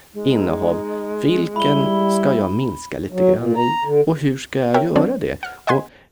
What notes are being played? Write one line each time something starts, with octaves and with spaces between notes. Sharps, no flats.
G#3 D#4
G3 E4 B5 G7
F#3
A#2
A#5
D3
A#4 C#5 E5 G5
F#3 C4 D4 C#5 D5
F#5 F6
D#5 F#5 G#5 C6 G#6 B6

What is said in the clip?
innehav. Vilken ska jag minska lite grann i och hur ska jag göra det? Och